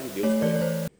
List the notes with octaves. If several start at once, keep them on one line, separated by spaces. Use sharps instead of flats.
A3 C#5
E3 D5
C#5
E3 C5